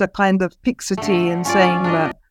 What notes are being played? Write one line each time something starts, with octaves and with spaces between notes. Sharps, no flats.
D3 A3
C#4 F4 D5
D4 A#4 D#5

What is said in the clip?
uh, kind of fixity in saying that